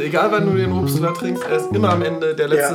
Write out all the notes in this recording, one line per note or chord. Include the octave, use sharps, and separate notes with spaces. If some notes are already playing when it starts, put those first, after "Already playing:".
E4
E3
A#2
F#2
C#3
D#3
C6
B3
B4
F#4
G#2
C#5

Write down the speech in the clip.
Egal wann du den Obstler trinkst, er ist immer am Ende, der letzte Ja.